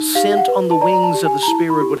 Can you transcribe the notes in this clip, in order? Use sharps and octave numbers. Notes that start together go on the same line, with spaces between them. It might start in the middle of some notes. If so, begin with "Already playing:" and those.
Already playing: D#4
G4 F5
F5
F#5
B4
A5
D5 A#5
A#5
A5
G4
G#5
A#5
E4 A5
B5
G4